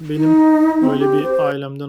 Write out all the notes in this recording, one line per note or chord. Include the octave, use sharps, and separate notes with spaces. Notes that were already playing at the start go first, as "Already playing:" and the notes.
D#4
C4
G4
C5